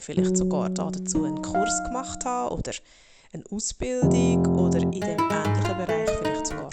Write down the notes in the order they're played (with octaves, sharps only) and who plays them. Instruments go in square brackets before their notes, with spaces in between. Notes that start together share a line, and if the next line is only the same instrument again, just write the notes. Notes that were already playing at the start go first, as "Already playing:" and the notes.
[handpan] F#3
D#4
F5
[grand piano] F1
[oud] G#3
E4
G#3
G#2
F4
A3
D#5
D#4
D#2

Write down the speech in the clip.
vielleicht sogar dazu einen Kurs gemacht habe oder eine Ausbildung oder in dem ähnlichen Bereich vielleicht sogar